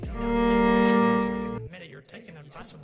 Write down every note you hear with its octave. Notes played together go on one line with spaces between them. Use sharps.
G3 A#3